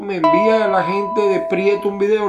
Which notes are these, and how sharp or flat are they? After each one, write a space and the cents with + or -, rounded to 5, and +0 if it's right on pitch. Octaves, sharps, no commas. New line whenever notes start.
E5 +0 B5 +10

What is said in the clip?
me envía a la gente de Prieto un video,